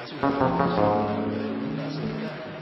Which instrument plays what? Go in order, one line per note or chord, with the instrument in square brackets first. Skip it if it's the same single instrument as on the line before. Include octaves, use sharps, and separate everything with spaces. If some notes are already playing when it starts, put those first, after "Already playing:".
[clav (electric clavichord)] C#3 [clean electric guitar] C#4
[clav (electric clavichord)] C3 [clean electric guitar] F3
[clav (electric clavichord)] C#3 [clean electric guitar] C#4
[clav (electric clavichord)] G#2 [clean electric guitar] C#4
[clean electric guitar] A3
C#4
A3
C#4
D#3
D#3
A3